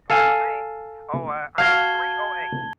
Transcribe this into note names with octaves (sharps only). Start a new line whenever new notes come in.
A4 F5 G#5
F#4 F5 A5 G#6 G7